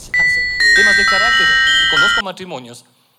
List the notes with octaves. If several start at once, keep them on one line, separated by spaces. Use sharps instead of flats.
B6
A#6
G6
E6
F#7
G7
F6